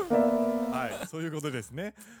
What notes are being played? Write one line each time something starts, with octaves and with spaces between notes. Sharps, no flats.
A#3 B3 D5 E5